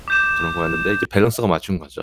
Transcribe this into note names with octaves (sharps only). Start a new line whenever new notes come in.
D6 G6 E7